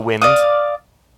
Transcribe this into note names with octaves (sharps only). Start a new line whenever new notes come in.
D5 F5 D#6